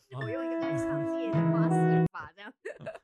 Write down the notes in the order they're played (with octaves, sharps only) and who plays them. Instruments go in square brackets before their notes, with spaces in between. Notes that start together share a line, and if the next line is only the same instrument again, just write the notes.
[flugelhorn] E4 [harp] A6
[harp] C#4
D#3 E3 G#3
[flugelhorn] F#4